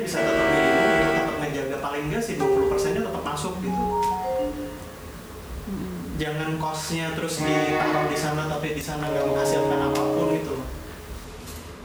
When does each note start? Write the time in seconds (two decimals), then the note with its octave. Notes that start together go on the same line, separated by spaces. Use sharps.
0.17 F#3 A#3 E4 F#4 G4
2.40 G4
3.54 F#3
3.67 G#5
3.79 G#4
3.91 A#5
4.11 F#5
4.24 C5
4.39 D4
7.37 D#3 F#4
9.00 C#3 D#4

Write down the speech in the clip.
bisa tetap minimum untuk tetap ngejaga paling nggak sih 20%-nya tetap masuk gitu. Jangan cost-nya terus ditaruh di sana tapi di sana nggak menghasilkan apa pun gitu loh.